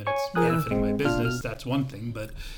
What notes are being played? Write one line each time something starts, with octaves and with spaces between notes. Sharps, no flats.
C#5 G#5 C#6
G#4 A#4 G#5 D#6 F#6
E6
G#3 C4
A#2 D4 F4 F6
B2 F6